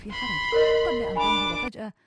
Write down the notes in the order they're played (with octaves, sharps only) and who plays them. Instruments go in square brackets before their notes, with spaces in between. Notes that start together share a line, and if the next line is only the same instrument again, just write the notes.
[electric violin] B5 C6
[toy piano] A#4 C#5 D#5
[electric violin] D4 D6 [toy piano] G#5 B5